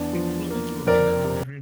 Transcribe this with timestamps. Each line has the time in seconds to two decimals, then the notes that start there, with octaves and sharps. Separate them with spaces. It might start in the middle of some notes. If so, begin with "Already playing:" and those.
Already playing: E2 D4
0.13 F3
0.50 A#3
0.86 F2 A#4 D5
1.24 C3